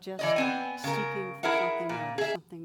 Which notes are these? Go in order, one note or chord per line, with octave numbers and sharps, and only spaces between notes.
E3 D5 D#5
B3 C4 G#5
C#3 A#4
E4 G#4 A#4 E5 F#5
A#2
G#4 E5